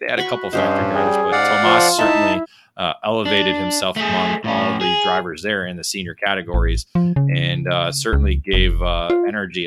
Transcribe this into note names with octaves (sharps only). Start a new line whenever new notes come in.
F#4 B5 C#6
G2 C#4 G4 C5 D#5
G3 G#4
G#2 D5 F5 F#5
F3 F4
D#4 E4 E5 A5
D4
A3 G#4
A2 C#4
G#4
A1
F3
C#3
C#2
F1
F4